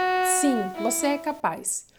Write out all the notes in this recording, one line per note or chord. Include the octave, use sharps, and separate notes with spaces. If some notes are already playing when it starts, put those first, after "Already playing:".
Already playing: F#4
E4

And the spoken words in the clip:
Sim, você é capaz.